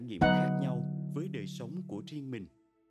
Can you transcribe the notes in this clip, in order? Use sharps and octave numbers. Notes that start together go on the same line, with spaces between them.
D3 F#3 B3 D#4 F#5